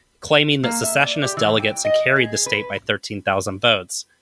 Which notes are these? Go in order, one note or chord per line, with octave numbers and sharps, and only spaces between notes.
A#3
E5
D5
G4
E3
G5
D#5
G#4
B4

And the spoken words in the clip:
claiming that secessionist delegates had carried the state by 13,000 votes.